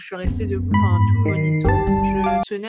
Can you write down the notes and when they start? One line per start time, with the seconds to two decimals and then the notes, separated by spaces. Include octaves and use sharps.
0.24 F#2 B3
0.71 G#2 B5
1.25 D#3 C7
1.65 G1 F#2 G4 A5
1.87 G3
2.24 F5 D6